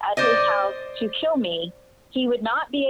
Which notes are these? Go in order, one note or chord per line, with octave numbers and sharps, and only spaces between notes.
C5 D5 D#5